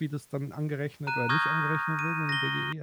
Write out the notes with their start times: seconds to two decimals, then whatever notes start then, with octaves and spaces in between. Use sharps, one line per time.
1.07 A#5 F#6 D#7
1.29 C#6 D#6 F6 G6 G#6 A#6
1.99 D#7
2.29 A#6 G7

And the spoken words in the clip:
wie das dann angerechnet oder nicht angerechnet wird mit dem BGE?